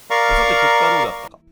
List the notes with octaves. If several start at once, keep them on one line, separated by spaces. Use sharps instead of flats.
A#4 D5 F5 A#5 C#6